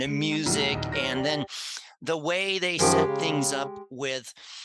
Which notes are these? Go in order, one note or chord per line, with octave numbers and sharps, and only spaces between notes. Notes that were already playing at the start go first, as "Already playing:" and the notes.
G#3 C#7
B1 E2 G3 A3
D1 D#5
C#5 F6 A#6
G4 D5
F#2 D#3 F3 G#3 G4
C#3